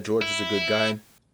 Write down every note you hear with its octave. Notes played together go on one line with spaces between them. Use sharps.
E4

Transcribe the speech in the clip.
George is a good guy."